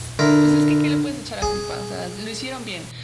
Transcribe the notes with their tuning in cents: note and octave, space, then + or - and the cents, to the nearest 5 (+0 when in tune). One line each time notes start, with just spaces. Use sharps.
D3 +20 E4 +0 A#4 +0
G#4 +0 G#5 +5